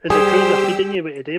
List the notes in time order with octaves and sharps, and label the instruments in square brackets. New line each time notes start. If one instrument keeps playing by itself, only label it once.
[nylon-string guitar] G3 [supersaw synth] G4 E6 [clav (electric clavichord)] G#4 [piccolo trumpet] C5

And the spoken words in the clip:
Is it true they're feeding you with today?